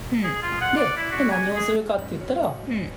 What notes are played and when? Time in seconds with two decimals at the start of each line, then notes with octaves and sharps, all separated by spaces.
0.24 G#4
0.42 F4
0.61 F#5
0.77 D5
0.97 E4
1.12 F#4
1.31 G#5
1.56 G#4